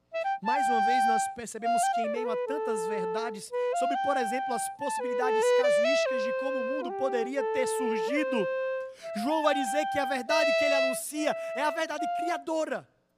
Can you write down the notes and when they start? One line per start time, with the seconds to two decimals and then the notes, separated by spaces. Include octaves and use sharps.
0.14 E5
0.25 G5
0.46 A5
0.56 G5
1.62 F5
1.83 G5
1.94 F5
2.04 D5
2.15 A4
2.25 B4
2.47 A4
3.52 B4
3.74 F5
3.95 G5
4.79 A5
5.00 B4
5.22 A4
5.43 B4
5.64 D5
5.85 E5
6.06 C5
6.82 F4
6.90 G4
7.34 A4
8.09 D5
8.17 C5
9.02 E5
9.17 F5
9.30 A5
9.45 G5
9.66 G5
10.29 E5
11.14 E5
11.98 F5